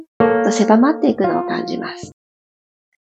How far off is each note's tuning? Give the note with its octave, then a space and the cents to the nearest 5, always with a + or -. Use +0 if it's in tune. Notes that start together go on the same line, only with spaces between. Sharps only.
A#3 +0 A4 +0 C#5 +0
F4 +15 F5 +0